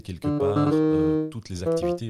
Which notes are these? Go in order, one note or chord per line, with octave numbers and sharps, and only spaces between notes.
D3
C#3
D3
D3
D#3
E3
F3